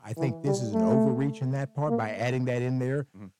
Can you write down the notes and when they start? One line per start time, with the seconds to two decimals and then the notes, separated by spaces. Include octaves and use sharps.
0.17 E3
0.46 G3
0.73 A3
1.88 A#3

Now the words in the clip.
I think this is an overreach in that part by adding that in there Mhm.